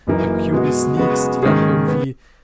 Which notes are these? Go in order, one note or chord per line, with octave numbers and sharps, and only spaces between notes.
F#1 F#2 E3 A#3 D#4
B2 G#3 B3 F#4
C#3 G#3 B3 F#4
G#2 D#3 A#3 C#4 G#4
B3